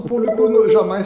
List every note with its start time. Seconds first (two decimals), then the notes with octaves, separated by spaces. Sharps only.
0.18 A4
0.28 E5
0.38 A4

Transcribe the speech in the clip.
público jamais